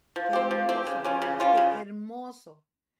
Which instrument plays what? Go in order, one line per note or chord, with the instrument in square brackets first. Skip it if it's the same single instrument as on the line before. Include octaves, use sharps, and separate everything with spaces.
[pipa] F3
C4 G4
F3
C4 G4
C#3
G3 C#4 F4
C#3
G3 C#4 F4
C#3